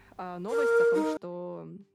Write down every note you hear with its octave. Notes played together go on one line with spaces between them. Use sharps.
A#4
D#4